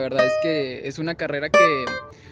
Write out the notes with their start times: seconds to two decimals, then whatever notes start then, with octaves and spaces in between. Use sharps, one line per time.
0.19 D#5
1.54 D5
1.87 C5